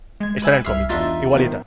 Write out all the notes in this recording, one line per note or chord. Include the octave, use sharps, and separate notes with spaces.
G#3 G#6
B4 E5 G#5
C2 E5 F6 C7
E2 D4 D#4 F4 E5 A6
D#3 F3 B3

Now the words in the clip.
está en el cómic. Igualita.